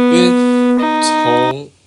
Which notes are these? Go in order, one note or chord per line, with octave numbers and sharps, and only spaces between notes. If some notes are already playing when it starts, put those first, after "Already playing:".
Already playing: B3
D#4